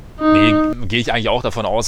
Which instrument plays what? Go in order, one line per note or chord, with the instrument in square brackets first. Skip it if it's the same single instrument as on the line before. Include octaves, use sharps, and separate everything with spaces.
[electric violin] D#4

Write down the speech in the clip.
Nee, gehe ich eigentlich auch davon aus.